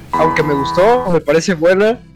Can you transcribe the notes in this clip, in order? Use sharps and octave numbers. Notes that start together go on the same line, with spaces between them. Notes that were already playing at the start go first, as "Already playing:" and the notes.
E2 B5